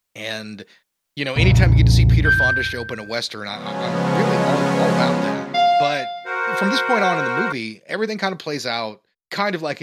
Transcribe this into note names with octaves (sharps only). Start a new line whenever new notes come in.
B1 F2 A#2 C#3
G6
C#3 F3 F#3 G#3 B3 C#4
F5
F#4 A#4 C5 F#5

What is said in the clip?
And you know, anytime you get to see Peter Fonda show up in a western, I, I'm really all all about that. But from this point on in the movie, everything kind of plays out kind of like